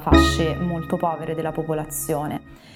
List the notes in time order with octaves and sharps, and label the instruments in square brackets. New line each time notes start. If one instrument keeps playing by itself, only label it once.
[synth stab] D2 C#3 E4 D#6 A#6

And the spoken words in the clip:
fasce molto povere della popolazione.